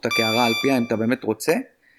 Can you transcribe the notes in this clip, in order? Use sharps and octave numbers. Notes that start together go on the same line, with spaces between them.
D6